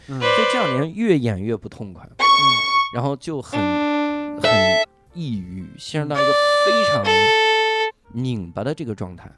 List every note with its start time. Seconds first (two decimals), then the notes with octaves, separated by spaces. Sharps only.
0.21 B4 C5 D5
2.20 C#6
3.53 D4
4.45 A4 E5
6.16 D5
7.05 A4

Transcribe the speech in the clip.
嗯。所以这两年越演越不痛快，嗯。然后就很很抑郁，陷入到一个非常拧巴的这个状态。